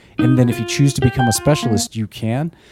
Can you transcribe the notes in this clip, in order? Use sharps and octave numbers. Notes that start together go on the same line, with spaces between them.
D#4
B2
F4
G4
G5
F4
A#3